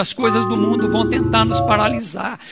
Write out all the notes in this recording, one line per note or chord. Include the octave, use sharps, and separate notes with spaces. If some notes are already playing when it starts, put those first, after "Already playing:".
A2 F#4 G5 C6 D#6 A6
A3 B3 D#4 E4 G4 G#4
D2 A2 E4 F4 G#4 F#6
F2 G#2 C3 E4
C#5 F5 C#6 E6
D5 D#5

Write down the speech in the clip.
As coisas do mundo vão tentar nos paralisar.